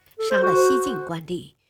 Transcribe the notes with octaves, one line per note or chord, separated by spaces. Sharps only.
A4
C5
F#4